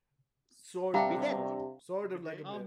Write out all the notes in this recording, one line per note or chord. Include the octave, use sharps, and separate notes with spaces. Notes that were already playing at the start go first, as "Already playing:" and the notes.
C3 G3 D4 E5 F5 G5 A#5